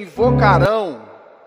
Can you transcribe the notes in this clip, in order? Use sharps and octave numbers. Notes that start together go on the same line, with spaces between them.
C#2 C#3 B3